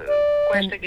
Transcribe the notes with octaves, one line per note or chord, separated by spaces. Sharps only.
D5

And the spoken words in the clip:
com esta gripe.